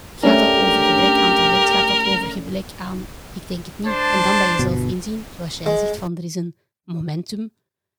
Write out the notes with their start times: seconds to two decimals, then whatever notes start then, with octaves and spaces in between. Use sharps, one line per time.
0.23 A3 C#4 D4 G4 A#4
3.85 D4 C5 A5
4.59 G1 B2
5.66 G#3